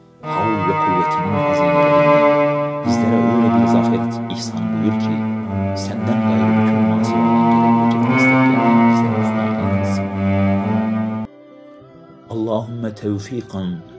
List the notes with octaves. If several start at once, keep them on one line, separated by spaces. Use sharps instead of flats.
D#3
D3
A#2
A2
G2
A2
A#2
C3
A#2
A2
G2
G2
A2